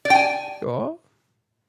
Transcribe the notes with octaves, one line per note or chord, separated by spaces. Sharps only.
D5
G5
G#5